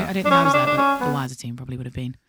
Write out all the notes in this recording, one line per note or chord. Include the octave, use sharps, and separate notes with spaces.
D4
C#4
C#4
D4
D4
C#4
B3